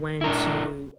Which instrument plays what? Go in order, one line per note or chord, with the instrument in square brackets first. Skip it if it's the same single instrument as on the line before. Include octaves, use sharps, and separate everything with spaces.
[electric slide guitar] E4
A#4
D4